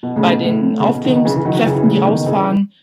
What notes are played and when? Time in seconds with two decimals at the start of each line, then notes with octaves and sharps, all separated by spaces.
0.03 B2
0.16 A2 C#3
0.30 B2
0.44 A2
0.80 C#3
0.84 B2
1.04 B2 D#3
1.25 C#3 E3
1.36 C#3 E3
1.45 D#3 F#3
1.56 D#3 F#3
1.66 C#3 E3
1.86 A2 C#3
2.06 B2 D#3
2.26 C#3 E3